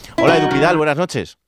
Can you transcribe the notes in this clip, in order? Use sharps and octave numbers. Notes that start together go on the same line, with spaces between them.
E4
F#3 D#4 F#4
D#3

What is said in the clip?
Hola, Edu Pidal, buenas noches.